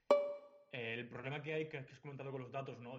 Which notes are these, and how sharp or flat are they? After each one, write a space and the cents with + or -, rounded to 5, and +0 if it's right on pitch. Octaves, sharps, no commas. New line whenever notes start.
D5 -30